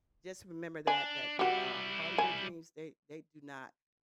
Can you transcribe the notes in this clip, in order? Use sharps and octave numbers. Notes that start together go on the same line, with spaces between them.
D4 G#5
G3 E4 F#4 G4
G#5